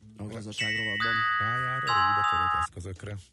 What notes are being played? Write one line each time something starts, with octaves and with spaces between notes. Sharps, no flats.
A#6 B6 C#7 E7 F#7
F#7
D#6 F#6 G#6 A#6
G#5 C6 E6 G#6 F7
D#6 F7